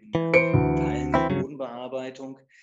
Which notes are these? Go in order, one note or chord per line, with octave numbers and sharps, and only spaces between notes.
E3
C5 C#7 D7
D2
E3 C4 E4
G2 C#3 F#3